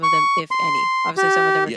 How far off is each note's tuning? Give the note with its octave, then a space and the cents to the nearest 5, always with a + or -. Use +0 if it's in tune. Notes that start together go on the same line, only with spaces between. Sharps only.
C#6 +10
C6 -5
G4 -25